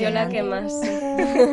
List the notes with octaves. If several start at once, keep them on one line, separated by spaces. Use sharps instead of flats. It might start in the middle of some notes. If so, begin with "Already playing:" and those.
B3
D4
C#4